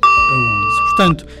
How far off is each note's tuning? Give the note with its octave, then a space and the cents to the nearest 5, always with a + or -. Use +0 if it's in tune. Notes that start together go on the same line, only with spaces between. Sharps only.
D6 -10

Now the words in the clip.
a 11. Portanto,